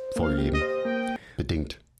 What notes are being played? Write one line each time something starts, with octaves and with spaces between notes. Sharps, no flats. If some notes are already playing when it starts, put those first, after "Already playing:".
Already playing: C5
A#3
F5
G4
D#5
C5
A#3 G5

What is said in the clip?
vorgegeben, bedingt.